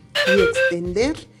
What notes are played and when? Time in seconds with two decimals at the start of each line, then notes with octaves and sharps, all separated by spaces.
0.16 D5
0.26 C5
0.37 A#4
0.54 C5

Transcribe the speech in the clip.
y, extender